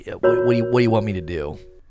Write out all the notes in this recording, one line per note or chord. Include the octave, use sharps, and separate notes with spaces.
F#4 A#4 C#5 A#5 B5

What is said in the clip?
what, what do you what do you want me to do?